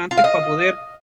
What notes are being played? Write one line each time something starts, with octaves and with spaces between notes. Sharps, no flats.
F4
F5
D#5